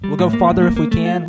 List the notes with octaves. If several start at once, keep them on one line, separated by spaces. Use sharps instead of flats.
G3
A2
A#3
A2
A#3
A#3
A3
F4